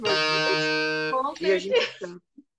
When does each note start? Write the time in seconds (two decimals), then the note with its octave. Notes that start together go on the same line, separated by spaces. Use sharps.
0.07 A#4 D#5